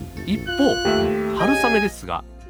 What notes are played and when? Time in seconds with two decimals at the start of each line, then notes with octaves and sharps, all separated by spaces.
0.48 F4 F#6
0.85 D#2 A3 G4 E5
1.40 C#3 D#5 G#5